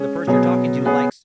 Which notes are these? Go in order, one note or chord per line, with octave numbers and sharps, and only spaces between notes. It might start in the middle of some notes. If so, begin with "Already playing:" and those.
Already playing: G#3 C#4 G#4 C#5
B2 F#3 B3 G#4 C#5
B3 G#4 C#5